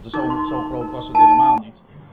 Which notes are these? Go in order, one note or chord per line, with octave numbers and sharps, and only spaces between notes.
D#4 A#4 D6
C6
D#4 A#4
D#4 A#4
D#4 A#4 A5
A5